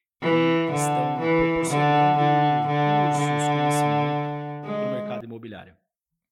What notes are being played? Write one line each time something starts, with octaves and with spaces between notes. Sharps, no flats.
E3
D3
E3
D3
D3
D3
D3
G#3